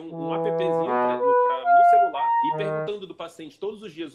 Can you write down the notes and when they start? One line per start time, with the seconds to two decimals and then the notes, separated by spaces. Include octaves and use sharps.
0.11 E3
0.85 B2
1.20 B4
1.65 F5
2.16 A#5
2.51 D#3